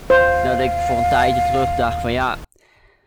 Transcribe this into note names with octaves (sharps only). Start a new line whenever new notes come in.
D#2 C5 F5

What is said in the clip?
dat ik voor een tijdje terug dacht van ja,